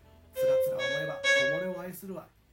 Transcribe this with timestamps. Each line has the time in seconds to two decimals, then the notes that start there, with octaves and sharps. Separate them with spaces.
0.36 C5
0.79 C#5
1.24 C#5